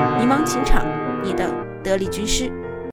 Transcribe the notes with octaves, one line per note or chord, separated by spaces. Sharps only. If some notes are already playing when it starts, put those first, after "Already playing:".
Already playing: B2 D3 D#3
B3
F4
G#4
D#3
B3
F4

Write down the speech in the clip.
迷茫情场，你的得力军师。